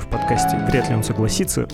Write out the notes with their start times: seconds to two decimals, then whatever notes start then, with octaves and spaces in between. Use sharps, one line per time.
0.12 G#2 E3 G#3 C#4 E4 G#5
0.36 F#5
0.59 F#5
0.82 G#2 D#3 F#3 A5